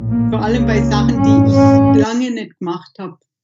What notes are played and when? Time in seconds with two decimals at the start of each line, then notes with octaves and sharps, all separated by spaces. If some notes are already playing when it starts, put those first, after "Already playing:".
Already playing: A#1 A2
0.09 A#3
0.45 C#2 C#3 A#3
1.16 A1 G2 C#4
1.52 C#4